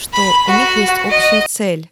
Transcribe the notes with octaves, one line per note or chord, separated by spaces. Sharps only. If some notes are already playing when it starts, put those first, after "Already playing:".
B5
F#4
D#5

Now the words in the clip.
что у них есть общая цель.